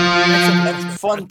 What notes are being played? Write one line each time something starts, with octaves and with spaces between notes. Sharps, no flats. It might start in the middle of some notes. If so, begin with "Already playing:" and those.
Already playing: F3